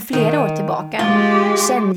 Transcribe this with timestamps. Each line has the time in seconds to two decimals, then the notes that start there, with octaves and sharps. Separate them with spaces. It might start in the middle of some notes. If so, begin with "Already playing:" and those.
0.13 D#3
0.99 G#3 F4 G4